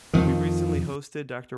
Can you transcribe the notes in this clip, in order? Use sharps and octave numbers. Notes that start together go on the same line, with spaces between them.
F2 D#3